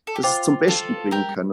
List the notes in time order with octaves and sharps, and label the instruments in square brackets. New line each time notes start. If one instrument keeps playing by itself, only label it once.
[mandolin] A4
G4
[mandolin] F4 [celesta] C5 G5 D6
[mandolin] F4 A4
G4 A#4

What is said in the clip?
das es zum Besten bringen kann.